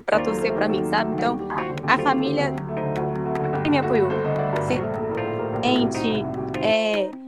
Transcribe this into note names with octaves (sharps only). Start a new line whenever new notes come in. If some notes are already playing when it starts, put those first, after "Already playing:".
D#2 A#4 D5
F#3 A4 C5
A3 A4 C5
D#3 G4 A#4
D#2 F#4 A4
F#3
A3 F#4
D#3
D#2 G4
F#4
G3 G4
D#2
D3
D#2 G4
G3 F#4 A4
D#2 G4
A4
D3 G4
D2
F#3
A3
D3
D2 F#4
F#3
A3 F#4
D3 F#4
G1 G4
D3
A3 F#4 A4
G2
G1 A4 C5
D3 C5 D#5
A3 D5 F#5
G2 A#4 D5
A#1
A3
A#1 A4
A2 A#4
A#1 A4 C5
A3 G4 A#4
A#1 G4 A#4
A2 F#4 A4
C2 G4
D#3 F#4
C2
C3 F#4
C2 G4
D#3